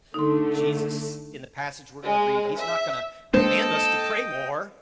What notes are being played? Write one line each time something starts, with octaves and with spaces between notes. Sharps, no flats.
D3 A3 D#4 C6
G#3
E5
G#3 A#3 D4 A4 C5 D#5 G5